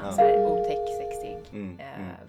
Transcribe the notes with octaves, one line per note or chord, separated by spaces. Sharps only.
G#4 A#4 F5